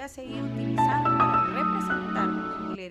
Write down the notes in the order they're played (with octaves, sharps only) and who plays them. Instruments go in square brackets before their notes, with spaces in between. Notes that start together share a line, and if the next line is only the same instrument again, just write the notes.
[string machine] B2 A3 C#4 E4
[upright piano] A5
A5
E6
D#6
[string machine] F#3 A3 D#4 F#4 [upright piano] E6
[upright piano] F#6
E6